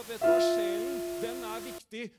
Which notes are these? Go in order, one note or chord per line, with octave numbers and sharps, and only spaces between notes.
F4 E5